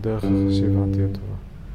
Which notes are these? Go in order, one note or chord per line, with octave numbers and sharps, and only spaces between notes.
G2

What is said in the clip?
דרך החשיבה תהיה טובה.